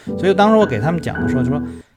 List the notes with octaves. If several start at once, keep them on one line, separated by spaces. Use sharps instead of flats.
F#2 D3 G3 B3
F1 D#2 D3 F#6
F1 E2 B2 F#6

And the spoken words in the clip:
所以当时我给他们讲的时候就说，